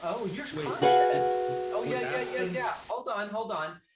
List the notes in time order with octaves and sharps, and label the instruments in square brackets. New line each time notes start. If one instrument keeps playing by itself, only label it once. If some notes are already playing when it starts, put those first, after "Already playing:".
[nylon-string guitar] F#4 G#4 B4 F5 F#5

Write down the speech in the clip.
Oh, you're Wait, wait. conscious. would- Oh would yeah, yeah, yeah, yeah. Hold on, hold on.